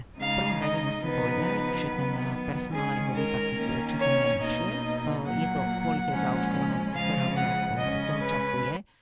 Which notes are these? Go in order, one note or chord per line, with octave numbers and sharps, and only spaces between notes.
C#3 G#3 D#4 F5
D#5
C#3 F3 B3 D#4 B4
D#3 F#3 B3
D#3 G#3 C#4 G#4
A#4
D#3 A#3 C#4
C#5
B2 A#3 D#4 D#5
A#2 F#3 A#3 F#5
A#2 F3 G#3 C#4
C#3 F3 G#3 F5
F#5
C#3 G#3 C#4 D#5
B4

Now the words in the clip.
V prvom rade musím povedať, že ten personál a jeho výpadky sú určite menšie je to kvôli tej zaočkovanosti, ktorá u nás toho času je,